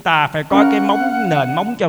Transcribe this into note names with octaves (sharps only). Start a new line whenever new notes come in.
C#4 A#4 F5 F#5